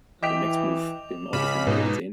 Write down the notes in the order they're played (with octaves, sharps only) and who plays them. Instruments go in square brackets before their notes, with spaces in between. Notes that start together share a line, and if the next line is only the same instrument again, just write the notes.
[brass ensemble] E3 [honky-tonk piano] D#5 G5 B6 [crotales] D6 F7
[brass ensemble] C#2 [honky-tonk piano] C#3 [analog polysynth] B5 [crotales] D6
[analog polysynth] G#2 D#4 [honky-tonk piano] B2